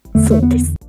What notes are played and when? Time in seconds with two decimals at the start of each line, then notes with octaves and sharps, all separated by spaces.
0.15 E2 D3 A3
0.31 A3
0.43 B3